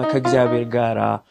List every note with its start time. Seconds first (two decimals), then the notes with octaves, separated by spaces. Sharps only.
0.03 D#4
0.25 F4
0.46 D#4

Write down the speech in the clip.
ከእግዚአብሔር ጋራ